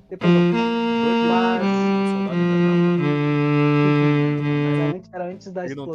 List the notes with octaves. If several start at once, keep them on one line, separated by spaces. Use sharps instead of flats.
F3
A#3
G3
F3
D3
D3